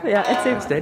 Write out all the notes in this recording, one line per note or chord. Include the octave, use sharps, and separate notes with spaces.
D#3
B3
G#3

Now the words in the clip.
Ja, erzähl Was mal.